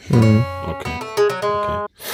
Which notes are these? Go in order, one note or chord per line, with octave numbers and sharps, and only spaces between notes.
B3
C#4
B3
A3
G#3
F#3
G#3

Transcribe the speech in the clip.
Mhm. Okay. Okay.